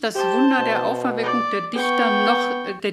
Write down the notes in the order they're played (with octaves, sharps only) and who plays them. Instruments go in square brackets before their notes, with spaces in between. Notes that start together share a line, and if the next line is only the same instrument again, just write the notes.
[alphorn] G4 [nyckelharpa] C5 A5
[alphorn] B2
[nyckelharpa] D5
[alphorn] B3 [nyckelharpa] G5 C#6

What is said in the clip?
das Wunder der Auferweckung der Dichter noch, äh, der